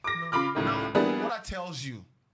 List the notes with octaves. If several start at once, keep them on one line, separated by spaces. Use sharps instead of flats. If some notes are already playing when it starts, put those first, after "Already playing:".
D6 A#6
C#3 F4 B5 D6 F6
C#2 A2 D#3
E3 G3 A#3 B3 D4 G#4